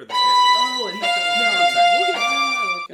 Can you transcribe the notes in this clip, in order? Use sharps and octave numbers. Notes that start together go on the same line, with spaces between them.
B5 B6
F5
D6